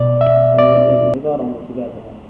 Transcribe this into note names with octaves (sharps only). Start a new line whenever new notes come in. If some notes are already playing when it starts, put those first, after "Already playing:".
Already playing: B2 D5
E5
D5